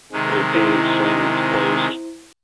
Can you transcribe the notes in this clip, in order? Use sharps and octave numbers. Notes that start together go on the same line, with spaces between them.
C3 D#3 G#3
E4 C5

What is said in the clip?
her panties slamming closed,